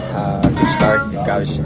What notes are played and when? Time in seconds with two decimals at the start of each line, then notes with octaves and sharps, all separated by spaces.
0.57 D#4
0.65 E4
0.72 D#4
0.80 C#4